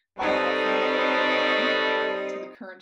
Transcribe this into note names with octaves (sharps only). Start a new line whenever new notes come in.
G3 C4 D#4 A4 B4 C#5